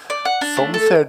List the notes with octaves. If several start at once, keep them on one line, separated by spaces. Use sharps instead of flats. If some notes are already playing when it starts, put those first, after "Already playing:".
D5
F#5
D4
A3
A4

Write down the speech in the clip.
Sånn ser